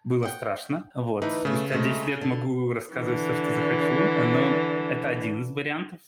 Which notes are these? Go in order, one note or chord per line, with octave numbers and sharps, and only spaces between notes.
F#5 G5
D2 E3 D#4 B4
C#3 A3 B3
C3 G#3 A3
D3
D3 E3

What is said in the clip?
Было страшно. Вот. Спустя 10 лет могу рассказывать все, что захочу. Но это один из вариантов.